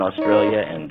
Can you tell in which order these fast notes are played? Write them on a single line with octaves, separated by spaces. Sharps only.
D#4 C#5 A#4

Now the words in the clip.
Australia, and